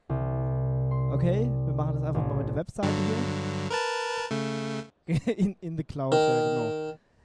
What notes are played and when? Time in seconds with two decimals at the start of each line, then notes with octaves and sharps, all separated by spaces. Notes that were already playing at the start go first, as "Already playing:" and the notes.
0.09 C2
0.91 C6
2.14 A1
2.83 G2 D3 F#3
3.70 A#4 B4 A5
4.31 C#3 A3
6.12 D#3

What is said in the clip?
Okay, wir machen das einfach mal mit der Webseite hier. in, in the Cloud, ja genau.